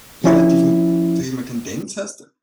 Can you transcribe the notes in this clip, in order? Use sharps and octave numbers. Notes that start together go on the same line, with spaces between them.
F3 C#4 E4